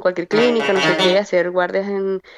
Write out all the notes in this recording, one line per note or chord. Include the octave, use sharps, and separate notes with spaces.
D#3
C#3
C#3
C#3
D#3
F#3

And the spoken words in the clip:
cualquier clínica, no sé qué, hacer guardias en,